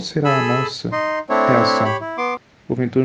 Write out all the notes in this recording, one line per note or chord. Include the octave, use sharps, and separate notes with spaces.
G#4 A4 G#5 B5 E6
D#4 D#5 C6
A3 C4 D4 E4 C#5
G4 C#5 B5
E4
B3 C6 D6